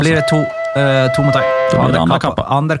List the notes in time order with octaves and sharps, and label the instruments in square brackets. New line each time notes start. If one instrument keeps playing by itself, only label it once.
[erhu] E5
E5
[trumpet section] C5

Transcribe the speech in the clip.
Blir Altså. det to, uh, to mot én. Blir Ander Kappa.